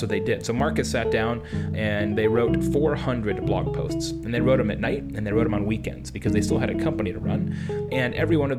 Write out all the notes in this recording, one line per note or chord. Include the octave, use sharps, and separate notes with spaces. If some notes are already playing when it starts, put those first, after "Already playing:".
Already playing: G#2 E3 A3
A4
D#2 D#3 A3
A4
F#2 D#3 G#3
E4
F#4
A4
F#4
C2 C3 D#3 F#3 E4
F#4
C2 C3 D#3 E4
G#4
E4
C2 C3 D#3 G#3 D#4
C#4
C2 C3 F#3 A3 D#4
G#1 F#2 D#3 F#3 A3 D#4
E4
E4
F#2 C#3 E3 G#3
G#4
A4
G#1 G#2 D#3